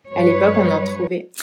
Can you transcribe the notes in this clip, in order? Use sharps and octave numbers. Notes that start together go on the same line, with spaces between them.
G2 F#3 G3 B4 C#5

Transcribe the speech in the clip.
À l'époque, on en trouvait.